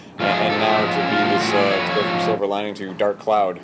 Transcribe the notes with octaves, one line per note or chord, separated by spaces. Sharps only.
G#2 F3 F4
G#4
G#2 F3 A4
G#4
A3
G#2 F3 G#3
B3
C#4
A2 F3 F4
F4
A2 F3 F#4
G#4
D5
F2 F3 C#5
B4
C#5
G#2 F3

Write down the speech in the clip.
and, and now to be this uh, to go from silver lining to dark cloud